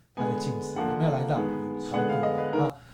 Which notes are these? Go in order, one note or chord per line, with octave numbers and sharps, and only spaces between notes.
D3 G#3 B3 G#5
D3 F3 A#3 F#5
D#3 G#3 B3
D3 G#3 B3 F#5
F5
D#5
B4
D#3 A#4